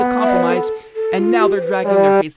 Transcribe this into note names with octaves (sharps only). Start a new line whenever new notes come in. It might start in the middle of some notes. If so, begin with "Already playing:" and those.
Already playing: B3
E5
D5
C5
B4
A4
A4
F4
G4
C5
B4
G3 D5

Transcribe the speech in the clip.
a compromise, and now they're dragging their feet.